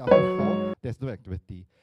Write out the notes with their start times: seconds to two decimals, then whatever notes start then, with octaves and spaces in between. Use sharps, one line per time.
0.07 B4
0.11 F#3 C#5
0.39 G#2